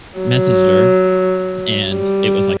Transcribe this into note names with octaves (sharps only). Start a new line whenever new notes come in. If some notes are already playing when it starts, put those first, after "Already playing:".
F#3
G3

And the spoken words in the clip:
messaged her and it was like